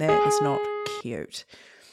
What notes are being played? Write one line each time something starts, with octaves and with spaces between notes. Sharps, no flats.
G#4